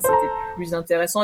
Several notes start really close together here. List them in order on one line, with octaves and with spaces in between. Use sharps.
C5 A4 A#5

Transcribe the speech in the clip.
c'était plus intéressant.